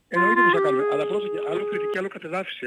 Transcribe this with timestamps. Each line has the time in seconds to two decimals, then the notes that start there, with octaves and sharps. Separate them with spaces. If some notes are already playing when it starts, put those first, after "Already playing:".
0.14 F4
0.36 F4
0.53 G#4
0.57 G4
0.80 G#4